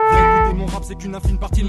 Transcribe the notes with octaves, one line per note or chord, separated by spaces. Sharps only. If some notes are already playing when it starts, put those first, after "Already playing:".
Already playing: A4